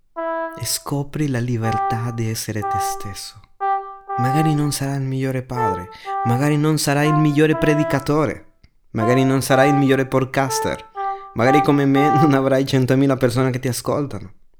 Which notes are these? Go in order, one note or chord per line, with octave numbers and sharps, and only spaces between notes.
E4
G4
G4
G4
G4
A4
G4
F4
E4
F4
G4
A4
G4
G4
G4